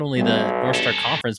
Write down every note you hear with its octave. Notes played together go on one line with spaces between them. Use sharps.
B1 G2 G3 B3
C#4 A4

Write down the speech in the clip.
only the North Star Conference